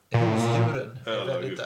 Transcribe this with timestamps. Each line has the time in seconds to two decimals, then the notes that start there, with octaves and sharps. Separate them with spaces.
0.14 A#2
0.26 A2
0.39 A#2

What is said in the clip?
Husdjuren är Ja, väldigt det.